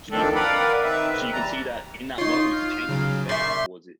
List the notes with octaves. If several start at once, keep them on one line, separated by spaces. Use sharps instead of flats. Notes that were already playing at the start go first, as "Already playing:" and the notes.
D2 D#3 F3 C4 D4 A4
A#4 B4 D5 F5 F#5 B5
D#3 C4 B4 E5
C#3
E3 G3 A5 A#5
D#4 F4 C#5 C6
F5
C#3 F#3
A#2 E5 C6 C#6